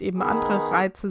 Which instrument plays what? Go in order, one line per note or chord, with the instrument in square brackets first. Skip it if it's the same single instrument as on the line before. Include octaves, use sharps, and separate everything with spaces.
[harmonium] D#3 B3 G#4